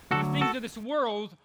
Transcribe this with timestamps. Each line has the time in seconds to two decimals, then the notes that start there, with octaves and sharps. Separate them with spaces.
0.11 D2 D3 F#3 F#4 A4
0.41 F#4 A4